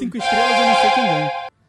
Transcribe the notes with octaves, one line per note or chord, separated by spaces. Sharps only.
C5 F5 G5 G#5